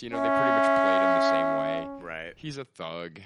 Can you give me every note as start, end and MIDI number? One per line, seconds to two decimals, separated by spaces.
0.14 2.03 61
0.14 1.78 76